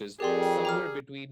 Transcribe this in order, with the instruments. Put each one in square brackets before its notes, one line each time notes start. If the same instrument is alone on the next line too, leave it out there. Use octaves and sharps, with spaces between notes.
[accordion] F2 [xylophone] G4 D5 C6 [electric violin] G#4 [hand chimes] A#4 G5
[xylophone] A#5 D6 F6